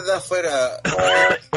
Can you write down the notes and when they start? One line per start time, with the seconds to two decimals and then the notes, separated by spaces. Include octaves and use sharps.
0.94 F#2
1.14 B4